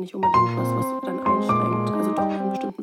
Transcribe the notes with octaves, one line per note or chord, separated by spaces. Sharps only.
A#5
A#2 C6
C4
C4
C4
G#3 C6
A#2 D6
G#3
D#4
G3 G5
C4